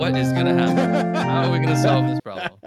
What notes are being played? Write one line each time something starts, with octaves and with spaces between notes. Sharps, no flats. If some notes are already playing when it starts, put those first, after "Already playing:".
Already playing: C3 C4
D#5 G5
F3 F5 A5
G5
A3 D5 F5
C3 G5 A#5
D#4 F5 A5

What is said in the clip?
What is gonna happen? How are we gonna solve this problem?